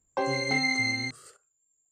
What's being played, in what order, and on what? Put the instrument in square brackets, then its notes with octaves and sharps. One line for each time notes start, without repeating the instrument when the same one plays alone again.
[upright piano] C#4 G4 C5 [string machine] C7
[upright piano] C4